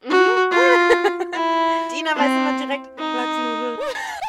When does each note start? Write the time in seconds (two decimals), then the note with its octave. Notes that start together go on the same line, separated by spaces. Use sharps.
0.10 F#4
0.51 F4
1.34 E4
2.16 C4
2.99 D#4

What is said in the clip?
Mhm. Dina weiß immer direkt Lachsnudeln.